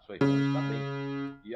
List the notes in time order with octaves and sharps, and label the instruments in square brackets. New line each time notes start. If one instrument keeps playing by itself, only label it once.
[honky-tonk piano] C#3